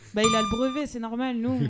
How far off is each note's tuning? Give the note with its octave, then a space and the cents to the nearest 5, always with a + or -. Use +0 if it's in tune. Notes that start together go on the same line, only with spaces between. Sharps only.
D6 +30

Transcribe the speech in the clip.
Bah, il a le brevet, c'est normal, nous.